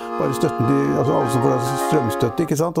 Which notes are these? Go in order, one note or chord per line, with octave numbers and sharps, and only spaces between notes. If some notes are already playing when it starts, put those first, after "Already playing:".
Already playing: A#3 F4 G#4
D#6
F6
D#6
C#4 F4 G#4 C6
G5
G#5
A#5
G#5
G5
D#5
F5
C#5
C4 G4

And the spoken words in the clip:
Bare støtten til altså Alle som får strømstøtte, ikke sant.